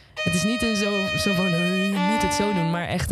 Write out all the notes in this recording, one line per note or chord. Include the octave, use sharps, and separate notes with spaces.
D#5
D4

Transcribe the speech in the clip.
het is niet een zo, zo van "Hey, je moet het zo doen, maar echt